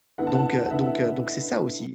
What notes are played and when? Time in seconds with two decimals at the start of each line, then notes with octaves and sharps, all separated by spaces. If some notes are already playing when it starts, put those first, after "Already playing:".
0.18 D3 B3 E4 F#5
0.27 A5
0.34 F#5
0.66 F#5
0.71 D3 B3 E4 E5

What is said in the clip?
Donc, euh, donc, euh, donc c'est ça aussi.